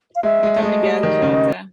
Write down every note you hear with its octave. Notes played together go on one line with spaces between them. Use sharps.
F5
G#3 E5
G#3
A3
G#3 D#5
G3
D#3
C#3